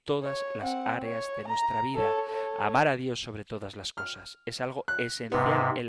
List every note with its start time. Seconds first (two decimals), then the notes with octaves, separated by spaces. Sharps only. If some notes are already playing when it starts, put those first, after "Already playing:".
0.23 C#5
0.62 C4 F#5
1.04 C#5
1.48 A#5
1.95 A4 C#5
2.29 A4 C#5
3.98 F6
4.88 F#6
5.32 G#2 C3 B3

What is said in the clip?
todas las áreas de nuestra vida. Amar a Dios sobre todas las cosas es algo esencial en